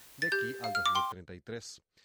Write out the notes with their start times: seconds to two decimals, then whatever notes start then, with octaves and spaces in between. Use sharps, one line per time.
0.22 A6
0.32 G4 G6
0.64 F5
0.75 F6
0.86 D6
0.95 G5 C6